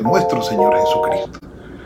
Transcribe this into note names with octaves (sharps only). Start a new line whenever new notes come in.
A4 C5 F5 A5
F#4 A#4 D#5 F#5 A#5
D5 G5